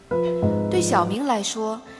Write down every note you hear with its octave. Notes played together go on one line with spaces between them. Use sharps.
F3 B4
G#2
F3